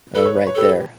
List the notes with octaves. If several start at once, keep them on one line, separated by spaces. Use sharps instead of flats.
A4 B4
C#5
B4
C#5
G4 A4 B4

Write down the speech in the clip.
uh, right there.